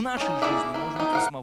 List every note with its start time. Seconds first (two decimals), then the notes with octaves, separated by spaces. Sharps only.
0.17 C#4 D#4
0.42 A#3 E4 G#4 D5 E5
0.74 A#3 E4
0.96 B3 D#4
1.13 A#4 F5 F#5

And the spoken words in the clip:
нашей жизни может быть весьма